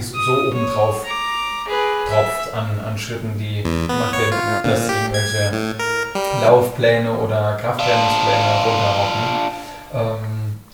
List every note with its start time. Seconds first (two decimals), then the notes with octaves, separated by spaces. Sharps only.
0.15 D#6
0.54 C#5
1.05 A#5 D6
1.68 G#4 B4
2.09 E5
3.65 E2
3.89 B3
4.13 C#5
4.32 F4
4.64 A#2
4.89 G4
5.14 G#6
5.52 A2
5.79 A#4
6.15 G3
7.79 D4 F4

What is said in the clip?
so obendrauf tropft an, an Schritten, die gemacht werden, ja. dass sie irgendwelche Laufpläne oder Krafttrainingspläne runterrocken. Ähm,